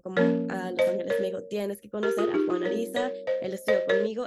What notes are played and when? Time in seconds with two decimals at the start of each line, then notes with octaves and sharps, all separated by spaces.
0.17 F3 A#3 C#4 A#4 C#5
0.79 C5 D#5
1.10 A#4 C#5
2.03 G4 A#4
2.19 F4 G#4
2.34 D#4 G4
2.50 F4
2.65 G3 C4 A#4 C#5
2.96 A#4 C#5
3.27 C5 D#5
3.68 C5 D#5
3.89 A#4 C#5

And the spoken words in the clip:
como a Los Ángeles, me dijo, tienes que conocer a Juan Ariza, él estudió conmigo,